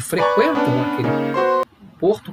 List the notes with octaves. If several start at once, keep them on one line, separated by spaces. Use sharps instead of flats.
B4 D5 G#5 A#5 B5 C#6
B3 C#4 D4
C#3 A#3 C#4 D#4
B3 F#4 C5 C6